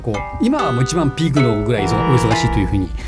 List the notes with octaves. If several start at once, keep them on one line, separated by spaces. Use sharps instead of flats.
G3 G#5 C7
B3 G4
F#3 G#4 E5 C#7
E3 A#4 F#5
E4 F4 G#5 A6 B6